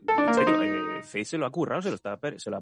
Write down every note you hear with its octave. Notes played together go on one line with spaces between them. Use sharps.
A4
D4
A#3
C5
D#4